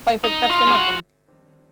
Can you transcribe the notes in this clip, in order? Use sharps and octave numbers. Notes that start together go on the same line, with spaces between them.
D#4
F4
G#4
F#4